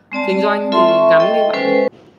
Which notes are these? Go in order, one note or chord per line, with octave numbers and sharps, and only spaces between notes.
G#3 C4 D5 A5
F4 A4 E5 A5 C6
E5 C#6
A4 D#5 G5
G#3 C#4 A4 B4 C5 G#5